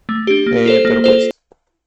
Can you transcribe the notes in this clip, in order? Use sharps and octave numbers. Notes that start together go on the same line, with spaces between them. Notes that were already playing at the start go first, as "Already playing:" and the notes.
A3
D4 G4
A#3
F4 A4 C5
A#3
F4 A4 C5